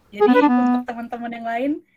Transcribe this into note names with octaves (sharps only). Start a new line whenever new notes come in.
G#4
B3
B4
D4
B3